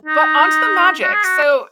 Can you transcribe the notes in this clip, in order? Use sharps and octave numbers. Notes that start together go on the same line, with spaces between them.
D#4
F#4
G#4
F#4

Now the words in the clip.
but onto the magic. So